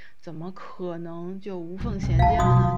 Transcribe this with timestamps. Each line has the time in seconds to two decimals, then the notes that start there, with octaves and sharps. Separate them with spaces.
1.80 C#3 G3
2.03 E1 B1
2.19 A#1 E4 F5 A5
2.39 B2 F#3 F#4 D#6
2.57 D#3